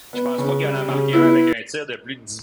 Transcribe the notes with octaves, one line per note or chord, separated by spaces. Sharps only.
B3
C#3
G3
C#3
B3 E4